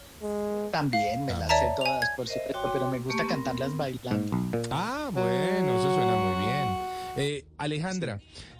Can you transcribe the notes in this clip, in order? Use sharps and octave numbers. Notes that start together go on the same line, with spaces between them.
G#3
F5
C#5 D5 E5 A5 A#5
G#5 F7
G#6
A#4 C5 D#5 E5
F#4 C#5 G5 C6 D6
A3 A#3 G4 C#6
B3 C4 A#4
G#2
B1
A#2
F#3
F#4 F#5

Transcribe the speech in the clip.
También me las sé todas, por supuesto, pero me gusta cantarlas bailando. Ah, bueno, eso suena muy bien. Eh, Alejandra,